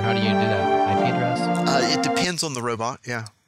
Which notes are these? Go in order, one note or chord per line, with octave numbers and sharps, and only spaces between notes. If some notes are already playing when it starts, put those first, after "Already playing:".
Already playing: G3 G5
A3
D3
F3 F5
A#3
C4